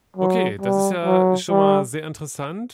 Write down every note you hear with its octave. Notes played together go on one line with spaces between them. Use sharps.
F#3
G3
F#3
G3